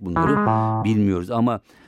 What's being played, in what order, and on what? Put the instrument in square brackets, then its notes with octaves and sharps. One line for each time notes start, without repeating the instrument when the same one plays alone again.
[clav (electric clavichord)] E3
G#3
G#3
A2